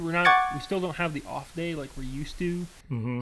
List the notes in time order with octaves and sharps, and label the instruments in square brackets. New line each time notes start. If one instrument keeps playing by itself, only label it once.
[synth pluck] F#5 C#6 D6 G#6 A6 C#7